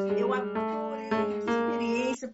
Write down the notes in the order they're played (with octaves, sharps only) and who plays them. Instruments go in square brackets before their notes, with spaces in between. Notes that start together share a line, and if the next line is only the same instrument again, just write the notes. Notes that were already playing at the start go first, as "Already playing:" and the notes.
Already playing: [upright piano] G3
G#3
A3
A3
G#3
A#3